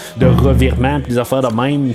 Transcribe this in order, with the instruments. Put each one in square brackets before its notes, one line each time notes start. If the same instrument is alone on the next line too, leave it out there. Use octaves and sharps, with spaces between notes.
[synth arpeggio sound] D2 B2 F3 F#3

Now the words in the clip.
de revirements, puis des affaires de même.